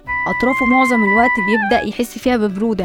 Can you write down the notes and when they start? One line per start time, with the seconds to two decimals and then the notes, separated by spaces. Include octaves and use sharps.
0.08 B5
0.28 B5
0.49 C6
0.70 C6
0.91 B5
1.07 B5
1.23 B5
1.38 B5
1.54 A5
1.62 G5
1.70 G#5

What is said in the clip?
أطرافه معظم الوقت بيبدأ يحس فيها ببرودة.